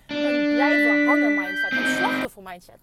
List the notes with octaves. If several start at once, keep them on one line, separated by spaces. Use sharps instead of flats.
D4
B6
G6
C4 D#4